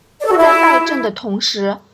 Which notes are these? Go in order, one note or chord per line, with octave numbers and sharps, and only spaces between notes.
D5
A4
F#4
E4